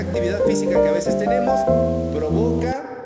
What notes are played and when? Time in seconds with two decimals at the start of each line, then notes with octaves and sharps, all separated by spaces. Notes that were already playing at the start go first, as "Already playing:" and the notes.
Already playing: F2 E3 G3
0.14 A#4 D5
0.40 C5
0.45 D3 G3 D4 A#4
0.66 C5
0.75 A#4 D5
1.06 D3 G3 D4 C5 E5
1.26 D5 F5
1.47 E5 G5
1.67 E2 E3 A#3 E4 C5 E5
2.29 E2 E3 A#3 E4